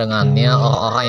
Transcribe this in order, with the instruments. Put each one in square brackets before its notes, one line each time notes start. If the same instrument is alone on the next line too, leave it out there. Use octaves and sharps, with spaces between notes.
[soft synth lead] C#3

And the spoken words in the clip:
dengannya orang-orang